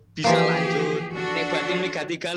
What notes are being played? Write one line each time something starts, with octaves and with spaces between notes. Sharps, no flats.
E3 F3 A#3 G4 G#4
D4 F#4 A4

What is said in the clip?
bisa lanjut. Nek buat tim Liga 3